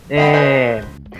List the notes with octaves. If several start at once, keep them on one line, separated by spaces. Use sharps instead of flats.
D#5 F#5 G5 B5
B4 C5 D#5 G#5